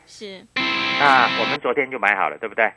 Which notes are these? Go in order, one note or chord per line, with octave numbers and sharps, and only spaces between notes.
C4 E4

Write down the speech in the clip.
是。那我们昨天就买好了，对不对？